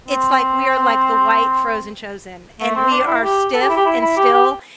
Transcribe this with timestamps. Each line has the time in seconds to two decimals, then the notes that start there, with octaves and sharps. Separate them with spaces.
0.09 C4
2.60 A3
2.76 C4
2.91 D4
3.07 E4
3.23 G4
3.54 A4
3.62 G4
3.70 E4
3.77 G4
3.86 E4
4.01 E4
4.17 G4
4.33 G4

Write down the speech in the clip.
it's like we are like the white frozen chosen, and we are stiff and still,